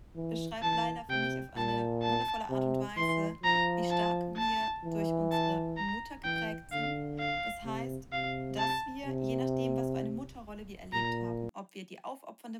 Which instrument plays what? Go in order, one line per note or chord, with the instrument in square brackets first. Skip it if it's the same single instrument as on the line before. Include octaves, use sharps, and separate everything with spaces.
[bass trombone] E3
[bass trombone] E3 [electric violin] A5
[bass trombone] C3 [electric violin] G5
[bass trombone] A#2 [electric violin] A5
[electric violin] A5
[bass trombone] C3
[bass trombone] E3 [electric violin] C6
[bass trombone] F3 [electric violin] A#5
[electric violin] A5
A5
[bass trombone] E3
[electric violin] A5
A#5
[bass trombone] E3 [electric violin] G5
[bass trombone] D3 [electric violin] F5
[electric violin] F5
[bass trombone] C3
[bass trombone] C3 [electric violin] F5
[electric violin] A5
[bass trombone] C3
[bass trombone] A#2 [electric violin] A#5